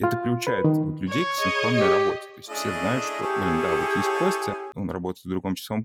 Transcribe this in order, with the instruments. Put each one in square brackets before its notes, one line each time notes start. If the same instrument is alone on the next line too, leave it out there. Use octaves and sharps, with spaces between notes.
[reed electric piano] F4
B4
D#3
[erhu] C#5
[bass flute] G#4 [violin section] D#5
[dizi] G4
[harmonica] A3 D4 D#5 [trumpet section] C#4 E4 G#4
[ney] G4 [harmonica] A4 C#5 G#5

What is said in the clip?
Это приучает вот людей к синхронной работе. То есть все знают, что, блин, да, вот есть Костя, он работает в другом часовом